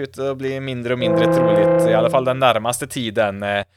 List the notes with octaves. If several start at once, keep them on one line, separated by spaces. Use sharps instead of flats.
E3 C5